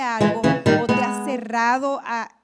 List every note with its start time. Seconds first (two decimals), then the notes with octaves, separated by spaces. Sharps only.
0.21 E3 G#3
0.44 C#3 E3
0.66 D#3 G3
0.89 G#3 B3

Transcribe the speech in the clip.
algo o te ha cerrado a